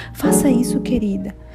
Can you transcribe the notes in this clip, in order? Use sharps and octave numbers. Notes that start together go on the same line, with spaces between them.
E3 F#3 A3 D4 G#4